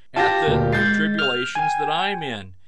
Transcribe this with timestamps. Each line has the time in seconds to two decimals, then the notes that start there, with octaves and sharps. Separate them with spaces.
0.16 F4 G4 A5 A#6
0.47 D2 A#2 A#4
0.72 G#3 G6 A6 C7
1.19 F6
1.55 G5 G#5